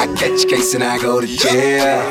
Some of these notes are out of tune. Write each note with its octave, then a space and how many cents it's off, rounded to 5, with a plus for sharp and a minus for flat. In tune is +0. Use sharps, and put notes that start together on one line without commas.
F#4 +5